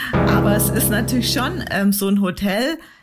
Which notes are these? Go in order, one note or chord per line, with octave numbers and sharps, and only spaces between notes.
C2 F2 E3 F3 G3 G#3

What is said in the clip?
Aber es ist natürlich schon ähm, so ein Hotel,